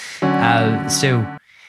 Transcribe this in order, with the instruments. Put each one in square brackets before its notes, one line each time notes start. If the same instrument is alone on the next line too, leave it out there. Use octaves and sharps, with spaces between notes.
[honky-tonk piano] D3 [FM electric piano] F#3 [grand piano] C#4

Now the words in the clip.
Uh, so,